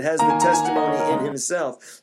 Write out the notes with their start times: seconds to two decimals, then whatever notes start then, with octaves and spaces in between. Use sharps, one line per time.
0.19 D#3 A#3 A#5
0.30 G#5
0.42 A#5
0.53 G#5
0.65 F#5
0.76 D#5
0.88 C#5
1.00 A#4
1.10 C#3 D#5
1.14 G#3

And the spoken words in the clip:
has the testimony in himself.